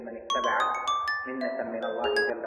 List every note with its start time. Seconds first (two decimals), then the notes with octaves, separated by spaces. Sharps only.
0.30 C#6
0.44 C6
0.60 D#6
0.75 C#7
0.88 D6
1.08 A6
1.41 E5
1.83 C5
2.04 G#4
2.17 G#6